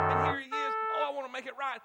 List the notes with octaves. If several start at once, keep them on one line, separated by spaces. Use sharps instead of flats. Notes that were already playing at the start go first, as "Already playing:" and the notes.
Already playing: F#2 D#3 A4
A4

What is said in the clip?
And here he is. Oh, I want to make it right.